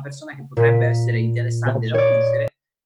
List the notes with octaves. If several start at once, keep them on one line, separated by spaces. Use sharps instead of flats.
A#2 B6
C#5 D5